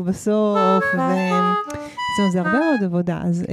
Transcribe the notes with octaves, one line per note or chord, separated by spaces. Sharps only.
A4
C#5
C4
A5
G#4
D4
B5
D#4
G#5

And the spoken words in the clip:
בסוף, וזאת אומרת, זה הרבה מאוד עבודה, אז כן.